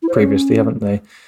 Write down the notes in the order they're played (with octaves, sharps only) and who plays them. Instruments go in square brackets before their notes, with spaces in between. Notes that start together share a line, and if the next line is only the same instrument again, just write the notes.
[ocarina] E4
C5
C#5
C#4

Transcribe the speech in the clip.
previously, haven't they?